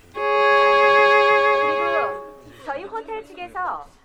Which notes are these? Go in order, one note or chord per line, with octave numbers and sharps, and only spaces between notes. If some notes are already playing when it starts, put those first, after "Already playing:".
G#4 C#5